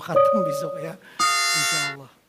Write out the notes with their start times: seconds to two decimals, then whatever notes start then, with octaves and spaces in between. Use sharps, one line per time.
0.15 C#5 D5 D#6
1.20 F#4 A4 F5 D#6